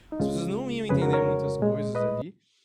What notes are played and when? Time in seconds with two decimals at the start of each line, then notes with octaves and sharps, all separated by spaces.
0.12 D#4
0.20 C#2 C#3 G#3 F4
0.89 F2 C#3 G#3 G#4 B4
1.02 F#4 A#4
1.13 A#4 C#5
1.60 A#2 G#3
1.95 B4 D#5